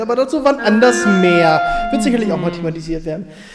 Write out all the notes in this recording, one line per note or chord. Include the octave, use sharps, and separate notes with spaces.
A#3
F4
F5